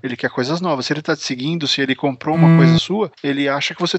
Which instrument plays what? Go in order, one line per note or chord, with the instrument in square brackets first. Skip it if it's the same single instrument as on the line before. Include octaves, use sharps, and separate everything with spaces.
[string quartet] E3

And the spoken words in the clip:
Ele quer coisas novas. Se ele tá te seguindo, se ele comprou uma coisa sua, ele acha que você